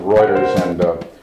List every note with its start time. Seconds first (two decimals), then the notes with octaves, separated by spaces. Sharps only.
0.19 F#5
0.27 A#4
0.35 C5